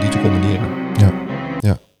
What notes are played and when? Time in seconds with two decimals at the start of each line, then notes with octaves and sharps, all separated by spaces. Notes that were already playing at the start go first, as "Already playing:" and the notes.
Already playing: C#3 G#3 D#4 F#4
0.56 C2 C3 F#3
1.26 C#2 C#3 E3 C4